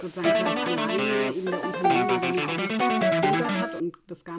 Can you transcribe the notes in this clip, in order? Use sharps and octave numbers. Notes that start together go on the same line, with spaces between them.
G3 E4 E5
A3
A3 D4 D5
B3
B3
A3
A3
C3
C5
D4 D5
D4 D5
C5
G4 G5
C3
B2 F#4 F#5
B2
C3
D3
E3
G3
A3
B3 F#4 F#5
A3
F#3 E4 E5
E3
D3 G4
E3 E4
D4
G3
F#3 E4